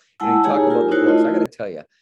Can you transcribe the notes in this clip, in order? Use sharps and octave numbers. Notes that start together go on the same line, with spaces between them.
G#3 E4 F#5 G#5 A5 E6
A#3 D#4 G4 G#4 C#5 G#5
F4 G4 A#4
D#4 E4 F#4 A#4 C5 C#5
A3 E4 F4 D#5